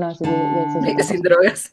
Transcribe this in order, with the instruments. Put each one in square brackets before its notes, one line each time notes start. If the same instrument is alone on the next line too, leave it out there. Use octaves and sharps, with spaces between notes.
[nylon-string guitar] D3 A5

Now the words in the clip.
No, Vive sin drogas.